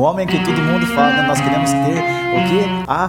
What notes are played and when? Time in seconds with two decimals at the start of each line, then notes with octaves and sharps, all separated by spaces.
0.29 F#3
0.48 A#3
0.98 C4
1.37 C#3
1.97 F4
2.37 F#3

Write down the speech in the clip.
homem que todo mundo fala, né? nós queremos ter o que? A